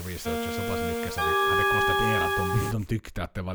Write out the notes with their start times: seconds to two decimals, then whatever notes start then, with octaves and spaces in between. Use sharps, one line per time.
0.26 A#3
1.18 G4 G#5 D6